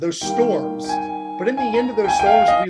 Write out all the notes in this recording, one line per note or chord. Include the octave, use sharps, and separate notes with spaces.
D#3 G3 A#3 G5
G5
G#5
G#5
A#5
G5
G#5
G5
F5
D#5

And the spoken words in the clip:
those storms. But in the end of those storms we